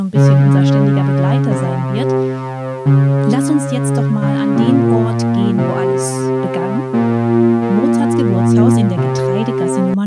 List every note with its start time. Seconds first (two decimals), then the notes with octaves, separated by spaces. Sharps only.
0.15 C#3
1.50 C3
2.85 C#3
4.22 C#3
4.55 A#2
5.57 C3
6.93 A#2
7.62 A#2
8.97 C3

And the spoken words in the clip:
ein bisschen unser ständiger Begleiter sein wird. Lass uns jetzt doch mal an den Ort gehen, wo alles begann Mozarts Geburtshaus in der Getreidegasse Nummer